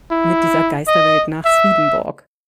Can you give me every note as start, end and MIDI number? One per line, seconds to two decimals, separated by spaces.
0.11 0.73 64
0.88 1.25 75
1.45 1.98 76